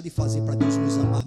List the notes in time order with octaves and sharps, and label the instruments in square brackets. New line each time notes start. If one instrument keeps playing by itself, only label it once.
[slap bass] A2
C#4
A2